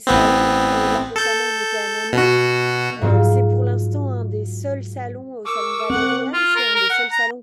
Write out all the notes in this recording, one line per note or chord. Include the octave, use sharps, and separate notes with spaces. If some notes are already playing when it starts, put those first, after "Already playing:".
A1 B3 C4
A4 G6
B2 F#4
G#2 F#3 F4
A#4 C#6 D6 E6
C4 F#5
F4
A#4
A#4
F#5
A#5